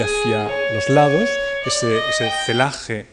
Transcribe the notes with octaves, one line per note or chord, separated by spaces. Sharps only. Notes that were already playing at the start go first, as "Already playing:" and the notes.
Already playing: G#4
C#5
D5
D#5
G5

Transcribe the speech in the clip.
hacia los lados, ese, celaje